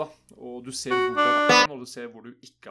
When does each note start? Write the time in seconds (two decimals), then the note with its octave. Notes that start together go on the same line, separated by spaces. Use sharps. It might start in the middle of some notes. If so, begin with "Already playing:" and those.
0.90 F#4
1.17 D4
1.49 B3